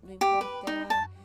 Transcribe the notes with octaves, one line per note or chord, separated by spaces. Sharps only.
G4
B4
D#4
A5